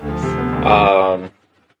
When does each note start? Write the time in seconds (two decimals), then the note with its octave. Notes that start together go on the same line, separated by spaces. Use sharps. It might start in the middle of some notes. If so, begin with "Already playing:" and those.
Already playing: D2
0.09 F3
0.23 C3
0.38 B3
0.53 D2
0.67 F3